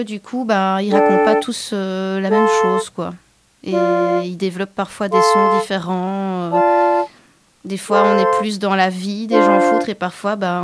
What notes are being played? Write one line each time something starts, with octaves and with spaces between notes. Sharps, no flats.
D4 A4 D5 G5
A4 F5 C6
F4 D5 F5
A4 F5 C6
F4 D5 A5
A4 C5 F5 C6
D4 F4 C5 F5